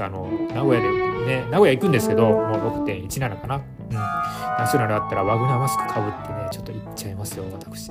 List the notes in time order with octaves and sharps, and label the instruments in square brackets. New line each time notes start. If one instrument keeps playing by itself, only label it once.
[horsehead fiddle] E4
F#4
A#4
[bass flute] G4
A3
E4
D4
[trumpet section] F5 F#5 G#5 D6 D#6
F4 G#4 B4 D#5 F#5
A4 G5 C#6
F4 F#4 G#5
D4 D#4 E5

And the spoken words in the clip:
あの名古屋でね名古屋行くんですけどもう6.17かな。うん。ナショナルあったらワグナーマスクかぶってねちょっと行っちゃいますよ私。